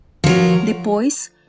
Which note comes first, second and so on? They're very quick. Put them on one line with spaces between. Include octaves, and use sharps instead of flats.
F3 F#3 A#4